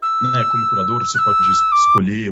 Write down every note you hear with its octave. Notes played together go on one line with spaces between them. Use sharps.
E6
F#6
E6
D6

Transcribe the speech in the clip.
né, como curador, você pode escolher